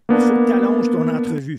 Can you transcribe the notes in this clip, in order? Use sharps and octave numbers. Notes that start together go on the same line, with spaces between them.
A#3 B3 D4